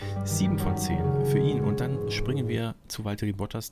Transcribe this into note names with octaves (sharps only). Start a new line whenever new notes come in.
G2
G3
D#3
G3
F#2
F#2
C#3
C#3
C#4
G#3
B2
C#4
E3
G#2
G#2
G#2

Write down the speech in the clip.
7 von 10 für ihn. Und dann springen wir zu Valtteri Bottas.